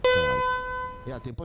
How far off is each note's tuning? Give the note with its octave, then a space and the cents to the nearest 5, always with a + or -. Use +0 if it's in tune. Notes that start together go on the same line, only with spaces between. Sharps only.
B4 +35